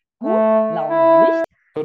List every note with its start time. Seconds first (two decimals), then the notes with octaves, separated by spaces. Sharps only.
0.24 A3
0.90 E4